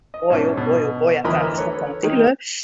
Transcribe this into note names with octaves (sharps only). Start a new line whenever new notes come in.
D#5
G#2 B2 C#4 D4
B2
D2 E3 A#4 D#5 A#5 B5
A4 B4 C#5
D#3 G#3 A#3 D#4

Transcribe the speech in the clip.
boy, oh boy, oh boy. Attends, laisse-moi compter, là.